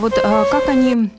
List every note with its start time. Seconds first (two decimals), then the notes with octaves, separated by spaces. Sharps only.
0.12 C5
0.31 C#5
0.51 C5